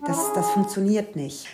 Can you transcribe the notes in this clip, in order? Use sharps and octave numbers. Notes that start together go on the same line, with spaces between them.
D4
C#4
E4
G#4